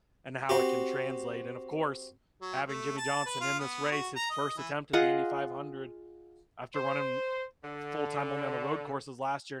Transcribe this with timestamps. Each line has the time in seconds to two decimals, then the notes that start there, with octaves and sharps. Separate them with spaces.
0.49 C4 F#4 G4
2.41 F#3
2.68 A3
2.98 A5
3.26 B4
3.41 F4
3.59 B3
3.91 F#4
4.16 A#5
4.31 D#5
4.57 E3
4.93 F4 G#4 D#5 F#5
6.75 C5
7.63 D3